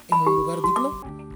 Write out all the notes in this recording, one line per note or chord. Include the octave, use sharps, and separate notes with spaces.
B5
G4
F#4
D6